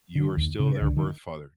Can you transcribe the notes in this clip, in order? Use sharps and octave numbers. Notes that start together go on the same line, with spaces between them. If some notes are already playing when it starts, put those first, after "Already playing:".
D3
D#2
C#3
C#2 D3
D#3